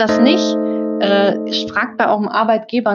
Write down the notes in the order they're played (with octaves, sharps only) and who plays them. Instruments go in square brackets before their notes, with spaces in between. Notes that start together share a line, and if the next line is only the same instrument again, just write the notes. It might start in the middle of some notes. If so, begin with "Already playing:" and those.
[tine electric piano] A3 D#4 A4 C5 D#5